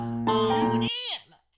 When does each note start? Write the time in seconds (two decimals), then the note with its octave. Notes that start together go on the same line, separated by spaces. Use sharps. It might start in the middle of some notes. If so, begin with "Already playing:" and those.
Already playing: A#2
0.27 A3 A5 C6
0.50 G5 A#5
0.62 A#2